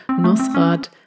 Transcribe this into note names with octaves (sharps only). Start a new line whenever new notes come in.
C4
A3
C4
C#4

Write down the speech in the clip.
Nosrat